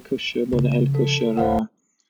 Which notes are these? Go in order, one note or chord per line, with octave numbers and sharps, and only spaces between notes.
C#3 F3
A4
D2 A2 C5 F5 F#5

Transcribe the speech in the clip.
kurser, både helgkurser och